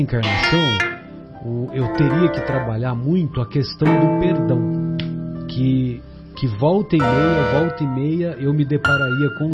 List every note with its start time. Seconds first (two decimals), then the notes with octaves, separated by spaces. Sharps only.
0.24 E3 C4
0.43 F4 A#4
0.80 F4
1.68 E4
1.81 F3 E4 A4
1.94 A#4 F#5
2.10 D4 C5 D5 E5
2.36 A#4 F#5 A5
2.48 F3 A4 G5
3.85 B2 E3 B3 D#4 E4 A4
7.00 D#2 G#2 B4 D5 F5 A#5 E6
8.85 F6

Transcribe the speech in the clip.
encarnação o, eu teria que trabalhar muito a questão do perdão que, que volta e meia, volta e meia, eu me depararia com